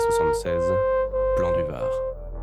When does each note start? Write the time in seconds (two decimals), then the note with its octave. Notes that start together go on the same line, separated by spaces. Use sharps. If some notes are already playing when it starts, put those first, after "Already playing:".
Already playing: A#4
0.46 C5
1.13 C5
1.80 C5